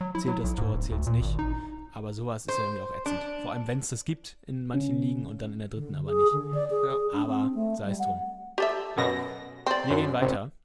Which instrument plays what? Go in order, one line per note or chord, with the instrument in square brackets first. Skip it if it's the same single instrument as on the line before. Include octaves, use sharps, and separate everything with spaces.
[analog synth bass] F#3
E4
F#3
B1
G#2
D1
D2
A#2
G#1
D#4
[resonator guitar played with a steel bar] C5
D4
[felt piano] C#3
[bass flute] D3
G#4
D3
D5
G#4
G#4
D4
C4
A3
G3
F#5
[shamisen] G4 A4 E5
[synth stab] F#2 B2 A#6
[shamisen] C4 D5
[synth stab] F#2
G#1 C3